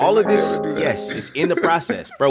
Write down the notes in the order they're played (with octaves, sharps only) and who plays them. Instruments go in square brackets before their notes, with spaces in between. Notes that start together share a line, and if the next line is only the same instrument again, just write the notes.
[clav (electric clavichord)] G#3 C4 G4 C#5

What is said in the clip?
All of this, to do that. yes, it's in the process, bro.